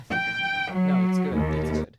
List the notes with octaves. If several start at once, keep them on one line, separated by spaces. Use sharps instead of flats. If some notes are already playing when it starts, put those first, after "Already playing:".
G5
F#3
D#2